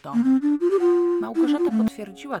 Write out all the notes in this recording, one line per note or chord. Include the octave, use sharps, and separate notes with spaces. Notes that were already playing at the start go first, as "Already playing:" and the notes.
A#3
C4
D4
F4
G4
F4
E4
D4
F4
A3